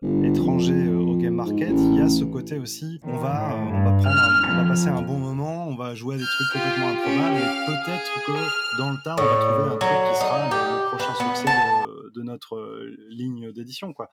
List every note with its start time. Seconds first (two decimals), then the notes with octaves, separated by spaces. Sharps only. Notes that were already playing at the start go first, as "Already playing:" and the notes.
0.02 G1
0.39 F2
1.45 G#2
1.68 A1
3.05 D#3
3.36 A2
3.69 G2
4.09 F6
4.50 F2
6.19 F6 G6
6.53 F4 G4
7.00 C#4 G4
7.35 F5
7.84 G#4
8.37 F6
9.18 A2
9.81 F#3
10.21 D#4
10.51 G4
11.00 B4
11.20 B3
11.47 A5